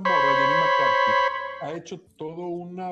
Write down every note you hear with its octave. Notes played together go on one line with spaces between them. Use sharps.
C5 C#5 B5